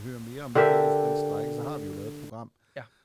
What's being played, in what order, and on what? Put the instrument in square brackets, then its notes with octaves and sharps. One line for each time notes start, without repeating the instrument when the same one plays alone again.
[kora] D3 G4 A#4 E5